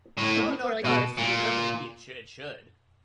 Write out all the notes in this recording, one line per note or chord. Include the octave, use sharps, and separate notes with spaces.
A2
B2
A#2